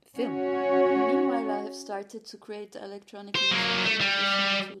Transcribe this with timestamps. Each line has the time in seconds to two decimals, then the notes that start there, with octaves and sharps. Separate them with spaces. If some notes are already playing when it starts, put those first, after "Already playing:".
0.16 C#4 F#4 C#5
3.35 C5
3.51 F#3 A#3
3.85 A3
4.01 G3